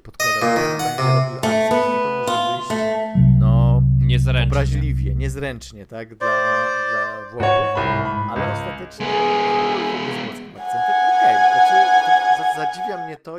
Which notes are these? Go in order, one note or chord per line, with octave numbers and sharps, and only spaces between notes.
D#5
A#2
D#3
F#5
C3
A3
B3
F4
A3
C2 C3 F#3
C5 D5
G#2 F#4 C#5
C2 B5
B5
C#2
G#3 B3 G#4
F#5 G#5